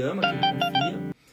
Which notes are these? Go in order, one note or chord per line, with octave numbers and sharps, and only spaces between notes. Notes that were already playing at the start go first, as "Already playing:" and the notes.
F2 D3 G3 F5
G5
F5
G5
F5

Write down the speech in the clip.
ama, que ele confia,